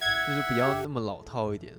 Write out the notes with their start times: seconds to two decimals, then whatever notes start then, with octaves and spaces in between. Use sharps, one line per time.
0.01 E5 F#5 G#6
0.66 G4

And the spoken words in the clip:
就是不要那么老套一点。